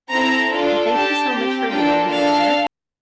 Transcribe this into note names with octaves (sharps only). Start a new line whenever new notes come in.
C4 E4 A4 A#5
D4 F4 A4
D4 G4 A5
C4 G4
A#3 D4 F4 A4 G5
D4 A4 F5